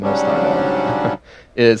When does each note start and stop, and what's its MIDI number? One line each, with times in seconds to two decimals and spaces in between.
0.02 1.13 44
0.02 1.13 49
0.02 1.13 54
0.02 1.13 55
0.02 1.13 61
0.02 1.13 62